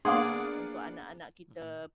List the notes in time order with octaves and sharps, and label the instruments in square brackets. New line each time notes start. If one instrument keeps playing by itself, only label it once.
[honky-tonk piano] A#3 B3 D4 [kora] G#4 D5 [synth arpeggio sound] F5 F#5 C6